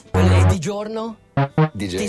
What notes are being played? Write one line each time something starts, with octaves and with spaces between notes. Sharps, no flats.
F#2
C#3
D#3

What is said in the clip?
E di giorno? Ti,